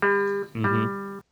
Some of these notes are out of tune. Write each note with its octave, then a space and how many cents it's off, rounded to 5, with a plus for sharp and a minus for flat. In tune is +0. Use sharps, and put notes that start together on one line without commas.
G3 +35
G3 +15